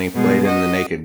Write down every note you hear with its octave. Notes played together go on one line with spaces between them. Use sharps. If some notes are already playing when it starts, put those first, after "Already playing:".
B2 G#3
F#4 D#5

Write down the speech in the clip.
he played in The Naked